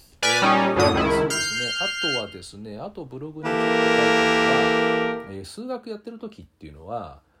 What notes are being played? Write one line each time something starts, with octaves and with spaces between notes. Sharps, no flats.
B4 D5 G#5 D6 F6 B6
G3 C#4 D#4
F#2 A2 D3 D#6
C#2 D#3 E4
F6 G6 C7
E3 A#3 G4 A4 A#4